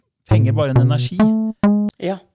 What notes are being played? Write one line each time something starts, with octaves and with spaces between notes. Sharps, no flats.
A2
B2
A3
G#3